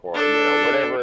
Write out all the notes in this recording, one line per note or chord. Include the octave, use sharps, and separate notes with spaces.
D4 A4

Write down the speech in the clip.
or, you know, whatever